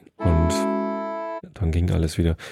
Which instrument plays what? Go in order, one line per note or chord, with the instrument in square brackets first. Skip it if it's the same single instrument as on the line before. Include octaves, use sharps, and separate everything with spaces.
[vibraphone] G#3 C#4 F#4 [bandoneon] E4 A4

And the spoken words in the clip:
und dann ging alles wieder.